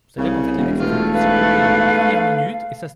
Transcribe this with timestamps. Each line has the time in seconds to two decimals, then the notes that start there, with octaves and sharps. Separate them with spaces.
0.18 C2 C#3
0.58 E1
0.79 G2 A3 F4
1.13 G#2 B4 F5